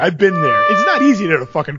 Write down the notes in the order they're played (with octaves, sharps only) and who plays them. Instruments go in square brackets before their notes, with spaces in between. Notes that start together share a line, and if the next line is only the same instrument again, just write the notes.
[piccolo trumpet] D5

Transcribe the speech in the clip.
I've been there. It's not easy to hit a fucking